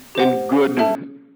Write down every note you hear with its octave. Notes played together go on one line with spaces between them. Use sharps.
G4 C5 F#5
A4 E5 A5